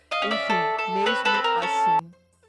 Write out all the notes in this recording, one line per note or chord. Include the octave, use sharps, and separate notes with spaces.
D#5 F5
C#4
D5 E5
A4
A4
C4 B4 C#5
A4 B4
C4
A#4
C#4 A4